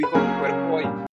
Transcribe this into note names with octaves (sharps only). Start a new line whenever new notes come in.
B4
C#2 C#3 F#3 A#3 C#4 G#4 A#4
A#2 G3